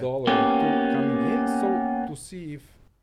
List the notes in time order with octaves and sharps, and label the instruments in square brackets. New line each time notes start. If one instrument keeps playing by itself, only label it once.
[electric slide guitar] A#3 B3 C#4 G4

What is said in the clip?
dollar or two coming in. So to see if